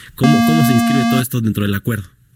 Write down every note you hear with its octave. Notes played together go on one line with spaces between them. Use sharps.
A#3